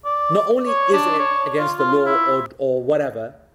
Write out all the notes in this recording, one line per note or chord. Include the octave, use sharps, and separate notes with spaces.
D5
C#5
D4
C#5
F4
F4
E4